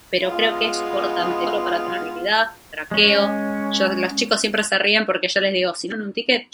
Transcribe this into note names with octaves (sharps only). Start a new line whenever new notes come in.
G#3 B3 F4
G#3 C#4